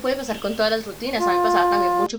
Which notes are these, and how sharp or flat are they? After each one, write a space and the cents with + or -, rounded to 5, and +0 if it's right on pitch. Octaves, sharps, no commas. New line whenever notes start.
F4 +20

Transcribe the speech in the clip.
puede pasar con todas las rutinas. A mí me pasaba también mucho